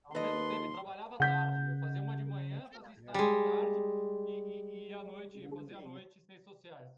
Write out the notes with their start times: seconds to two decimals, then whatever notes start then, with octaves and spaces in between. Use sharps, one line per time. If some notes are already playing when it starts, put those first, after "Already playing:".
0.15 D#2 A4 B4 D#5 C6
1.20 C#3 F#5 G6 B6
3.14 G3 G#3